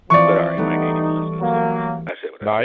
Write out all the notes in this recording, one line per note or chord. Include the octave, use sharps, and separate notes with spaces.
E3 F3 C4 D5 C#6
G3 A3 B3 D#4
F#3 A#3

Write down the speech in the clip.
but all right, Mike ain't even listening. So I said what No, I.